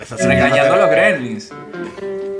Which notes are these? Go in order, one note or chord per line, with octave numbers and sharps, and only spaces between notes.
E2 B2 F#3 C#5 E5
C#5 E5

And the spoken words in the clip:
Regañando a los Gremlins.